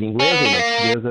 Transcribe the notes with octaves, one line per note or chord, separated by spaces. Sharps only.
C#4
B3
C#4
B3
A#3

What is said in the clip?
inglesa e não portuguesa,